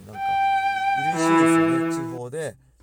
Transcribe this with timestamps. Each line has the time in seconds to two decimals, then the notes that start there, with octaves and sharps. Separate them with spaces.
0.17 G5
1.16 E3